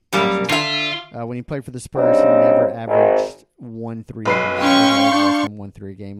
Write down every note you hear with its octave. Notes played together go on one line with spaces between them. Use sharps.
F#2 G3 A#3
D3 F4 E5
C#3 F#3 G3 C4 D4 D#4
G#1
B1 B4 C7
C#4 F5 G5 C6 C#6
D4 G6